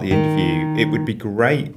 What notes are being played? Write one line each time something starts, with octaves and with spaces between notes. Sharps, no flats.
D#3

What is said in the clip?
the interview, it would be great,